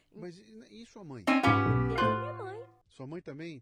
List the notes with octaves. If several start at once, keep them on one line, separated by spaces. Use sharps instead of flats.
C4 C#4 D#4 G#5
G#2 B3 C#4 F4 G4
B1
A2 F4 C5 F#6